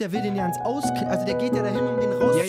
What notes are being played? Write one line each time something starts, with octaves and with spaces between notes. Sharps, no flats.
B2 B3 F#5
G#5
F#5
B2 B3 F#5
D#5
B4
B2 B3 G#4
B4
B4
B2 B3 B4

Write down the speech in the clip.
Der will den ja ans Ausklären. Also der geht ja dahin, um den ja, rauszuklären.